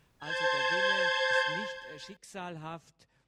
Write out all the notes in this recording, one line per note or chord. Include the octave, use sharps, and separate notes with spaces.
C5 A5 G6 G#6